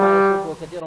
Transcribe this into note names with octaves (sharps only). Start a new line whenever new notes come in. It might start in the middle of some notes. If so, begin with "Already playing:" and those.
Already playing: G3